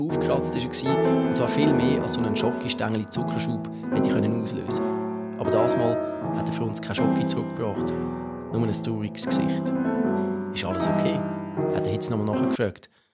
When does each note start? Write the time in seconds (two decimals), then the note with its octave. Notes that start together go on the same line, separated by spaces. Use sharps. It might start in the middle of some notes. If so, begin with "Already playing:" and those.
0.09 E2 D#3 F#3
0.86 F#2 E3 A4
1.05 C4
1.24 B3
1.43 A3
1.62 E2 D#3 F#3 B3
1.81 B3
2.01 B3
2.20 A3
2.39 F#2 F#3 B3
3.15 A2 E3
3.83 B3
3.92 G2 D#3 F#3 C4
4.68 A2 F#3
5.45 F#2 F#3 D#4
5.57 E4
5.70 D#4
6.21 A2 E3
6.98 G2 E3 C4
7.74 E2 B2 F#3
8.51 A2 E3
9.22 B3
9.27 G2 E3 C4
9.65 C4
9.75 B3
9.84 A3
9.94 B3
10.04 G2 F#3
10.71 E4
10.80 G2 E3 D#4
11.57 F#2 D#3 F#3
12.33 A2 F#3 C4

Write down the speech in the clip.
aufgekratzt ist er und zwar viel mehr als so ein Schokistängel Zuckerschub hätte ich können auslösen. Aber das Mal hat er für uns kein Schocki zurückgebracht, nur ein trauriges Gesicht. Ist alles okay? hat er jetzt nochmal nachgefragt.